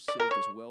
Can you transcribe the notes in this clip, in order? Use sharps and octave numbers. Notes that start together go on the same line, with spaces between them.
D5
A#4
C#5